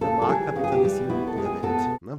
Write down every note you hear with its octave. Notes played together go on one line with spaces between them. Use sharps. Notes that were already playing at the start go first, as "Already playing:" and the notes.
C#3 A4
A4
E3 G3 G#4
C#3 G4
G#4
G4
E3 G3
B2 E4
A4
G#3 G4
G#4
B2 A4